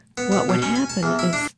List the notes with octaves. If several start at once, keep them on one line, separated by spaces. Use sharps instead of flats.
B3
B3
B2
C#4
G#5
A5
E2
E4
D4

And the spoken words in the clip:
What would happen is